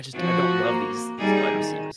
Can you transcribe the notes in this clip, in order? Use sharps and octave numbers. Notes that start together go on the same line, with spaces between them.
F3 F#4
A#3
G3 D#4 G#4
D#3